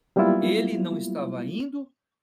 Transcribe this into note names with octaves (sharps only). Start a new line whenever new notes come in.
F#3 G3 A#3 B3 E4 F4